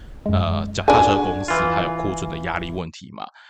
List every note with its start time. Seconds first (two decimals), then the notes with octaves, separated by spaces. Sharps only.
0.26 F#2 G#3
0.88 A3 D4 F#4 G#4 D5 G#5 A5
1.48 E3 F4